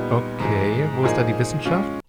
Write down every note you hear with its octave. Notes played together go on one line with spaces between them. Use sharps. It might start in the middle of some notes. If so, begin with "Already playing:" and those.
Already playing: A#2 G3 B3 D#4
G#2 E3 G#3
A#2 F3 A#3 D#4 G#4
G#3 C#4 F4